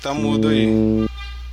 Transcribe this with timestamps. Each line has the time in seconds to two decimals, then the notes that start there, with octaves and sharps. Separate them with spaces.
0.18 A2